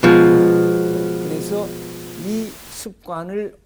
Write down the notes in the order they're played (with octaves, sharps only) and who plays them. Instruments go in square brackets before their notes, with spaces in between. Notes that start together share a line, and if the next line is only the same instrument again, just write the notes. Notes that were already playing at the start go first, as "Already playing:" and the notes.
[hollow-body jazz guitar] B2 F3 G#3